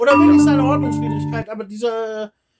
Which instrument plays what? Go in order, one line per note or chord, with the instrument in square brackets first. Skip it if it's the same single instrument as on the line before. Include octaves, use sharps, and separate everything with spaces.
[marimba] G2 D4
D3 A3
G2
D3 A3
F#2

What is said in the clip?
Oder wenn ja. ich seine Ordnungswidrigkeit, aber diese